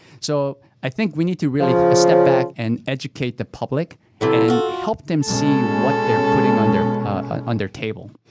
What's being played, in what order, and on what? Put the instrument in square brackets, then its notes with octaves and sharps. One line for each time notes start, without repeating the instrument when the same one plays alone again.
[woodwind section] C#3 F3
[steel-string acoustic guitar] C3 E3 F#3 [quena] A4
[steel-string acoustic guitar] F4 F#4
[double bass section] B2 G#3 C#4 [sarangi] A4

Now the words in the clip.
So i think we need to really step back and educate the public and help them see what they're putting on their uh, on their table.